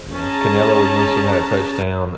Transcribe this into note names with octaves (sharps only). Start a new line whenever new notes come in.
C#4 G#4 A5 A#5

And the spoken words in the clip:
Yeah. Cannella, we mentioned, had a touchdown.